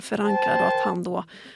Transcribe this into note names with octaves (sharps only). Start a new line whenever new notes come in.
A#4 C5 G5 A5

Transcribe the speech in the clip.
förankrad och att han då